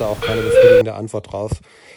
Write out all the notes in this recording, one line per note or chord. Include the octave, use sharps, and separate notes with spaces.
A#4
C5
B4